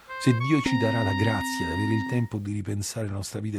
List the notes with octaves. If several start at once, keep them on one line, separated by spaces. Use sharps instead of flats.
C5
C#6
C4 A#5